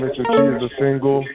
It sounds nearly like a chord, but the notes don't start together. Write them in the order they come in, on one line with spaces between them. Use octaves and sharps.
A#4 A#3 A4 C#5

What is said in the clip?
Mr. T is a single.